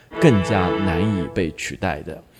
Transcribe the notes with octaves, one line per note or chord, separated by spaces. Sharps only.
E3 A4